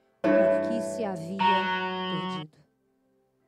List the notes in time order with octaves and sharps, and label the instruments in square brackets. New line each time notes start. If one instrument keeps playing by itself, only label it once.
[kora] G2 E3 A3 [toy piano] C#5
[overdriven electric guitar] F#3 [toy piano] A#5